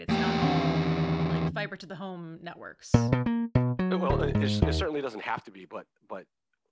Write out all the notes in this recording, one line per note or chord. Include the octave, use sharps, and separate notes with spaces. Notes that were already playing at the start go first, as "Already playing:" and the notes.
E2 A3 A#3 G4
D#3 C4 D4
A#2
B2
A#3
B2
F#3
D1
G#2
D#2